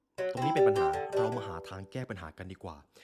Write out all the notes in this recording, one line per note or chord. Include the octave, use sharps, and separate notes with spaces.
F#3
C4 E4
G3
C4 G4
D3
G3 D4
E3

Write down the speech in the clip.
ตรงนี้เป็นปัญหาเรามาหาทางแก้ปัญหากันดีกว่า